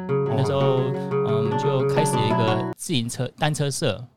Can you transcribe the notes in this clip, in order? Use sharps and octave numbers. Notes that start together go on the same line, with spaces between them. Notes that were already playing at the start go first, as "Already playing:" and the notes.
Already playing: F#3
C#3
F#3
C#3
C#3 F#4
F#3
F#3
C#3
C#3
F#3
D4
C#3
C#3
F#3 D4
B2 D4
F#3 E4
F#3 F#4